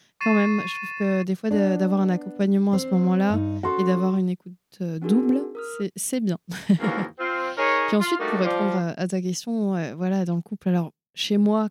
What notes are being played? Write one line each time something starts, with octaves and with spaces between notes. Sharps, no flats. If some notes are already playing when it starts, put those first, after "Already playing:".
C#6 A6 C7 D#7 E7
B3 D4
C4 C5
G2 D#4
C#4 F#4 A4 C6
C4 D4 D#4 F#4 G#4 A#4
A#4 D#6 F6
D#2 G#2 C#3 E3 A#3 F#4
C4 F4
D#4 G#4 A#4 C#5
F4
G3 A3 A#3 D4 D#4 F#4
F3 G3 C5